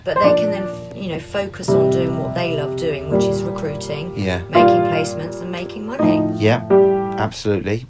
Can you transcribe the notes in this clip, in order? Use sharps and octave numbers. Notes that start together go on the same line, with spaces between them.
C5
A#2 F3 D4 D5
F2 C3 G3
A#2 G3
A#2 G3 F4 F5
A2 F3 D#4 D#5
G3 G4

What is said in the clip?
but they can then, you know, focus on doing what they love doing, which is recruiting, Yeah. making placements, and making money. Yeah. Absolutely.